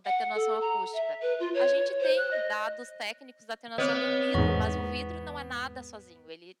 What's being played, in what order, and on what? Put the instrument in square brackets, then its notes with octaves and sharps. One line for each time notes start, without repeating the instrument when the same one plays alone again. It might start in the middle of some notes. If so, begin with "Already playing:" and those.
[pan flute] F#5
A4
A#5
E5
B4
F4
C#5
C5
F#6
D#5
[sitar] B3 [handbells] C4 C#5 D#5
[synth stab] E2 G#2 [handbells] F#5 C#6